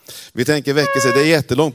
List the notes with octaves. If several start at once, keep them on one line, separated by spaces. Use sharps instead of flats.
C#5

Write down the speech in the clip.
Vi tänker väckelse, det är jättelångt